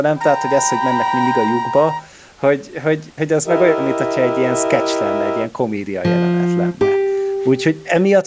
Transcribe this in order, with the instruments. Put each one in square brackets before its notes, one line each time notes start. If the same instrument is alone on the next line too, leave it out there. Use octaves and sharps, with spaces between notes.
[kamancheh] G5 B5 [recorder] A#5
[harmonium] E4 G4 A#4 D#5 E5
[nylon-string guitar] F3
G4